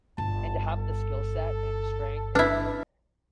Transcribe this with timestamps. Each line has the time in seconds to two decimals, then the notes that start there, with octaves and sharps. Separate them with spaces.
0.18 G1 A5
0.79 A4
2.35 D4 E4 B4